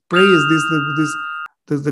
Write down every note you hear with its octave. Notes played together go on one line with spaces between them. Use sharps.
D#6 F6 G6 E7 F7